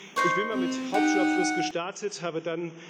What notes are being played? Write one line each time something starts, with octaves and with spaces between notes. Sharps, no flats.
D#4 C5 C#6
C4
D#4 G4 F#5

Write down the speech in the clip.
Ich bin mal mit Hauptschulabschluss gestartet, habe dann